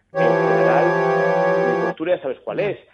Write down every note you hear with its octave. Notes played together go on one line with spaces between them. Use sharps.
E3 F3 G4 C#5